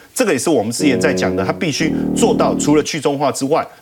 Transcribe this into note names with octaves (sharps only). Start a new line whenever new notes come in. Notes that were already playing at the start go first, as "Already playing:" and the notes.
F#2
D#1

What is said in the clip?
这个也是我们之前在讲的，它必须做到除了去中化之外。